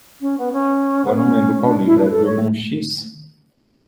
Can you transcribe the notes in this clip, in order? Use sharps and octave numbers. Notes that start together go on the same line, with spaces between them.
C#4
B3
C#4
B3
C#4
D4
E4
D4
B4
A4
C#5